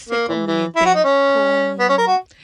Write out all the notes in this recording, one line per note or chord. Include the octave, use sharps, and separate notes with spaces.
A#3
E3
E3
E4
F#4
D#4
C#4
B3
C#4
A#4
F#4